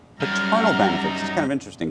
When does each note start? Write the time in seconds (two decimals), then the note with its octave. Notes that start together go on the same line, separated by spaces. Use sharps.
0.20 F#2 A2 G3 D#4 A#5 F6
1.01 D#4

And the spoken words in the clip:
paternal benefits. It's kind of interesting.